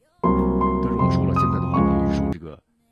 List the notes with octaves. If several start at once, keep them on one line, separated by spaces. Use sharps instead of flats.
C2 C3 F#3 A#3 C6
C6
F2 C3 F#3 C6
D#6
C#2 C#3 F3 G#3 C#6